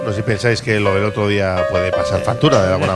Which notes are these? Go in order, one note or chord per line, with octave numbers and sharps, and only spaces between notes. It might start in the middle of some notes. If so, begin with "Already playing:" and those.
Already playing: C5 D5
B4 C#5
C#5 D#5
C#5 D#5
C5 D5
D#5
D5